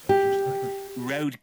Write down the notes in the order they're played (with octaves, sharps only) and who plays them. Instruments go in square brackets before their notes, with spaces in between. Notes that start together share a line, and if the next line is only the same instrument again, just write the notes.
[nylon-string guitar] G4